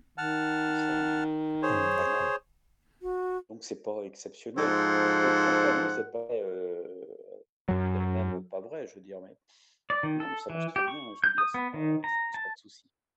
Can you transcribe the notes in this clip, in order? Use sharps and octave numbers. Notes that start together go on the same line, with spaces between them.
D#3 F#5 A5 F6
G#4 C5 C#5
F#4
G#2 F3 A4 C5 F#5
F#2 F#3
D5
D#3
A4
E3
G4
C#6
G6
D#6
B3
D#3
A#5
A5